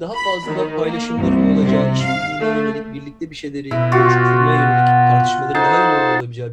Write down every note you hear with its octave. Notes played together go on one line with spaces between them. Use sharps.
B5
D#3
A#3
C2
C3
F5
A3
B2 E4
F4 F#4
D#4 A4 C5 A5